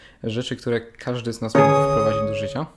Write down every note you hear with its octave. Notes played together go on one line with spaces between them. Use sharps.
D3 D#3 C#4 G#4 C#5 D#6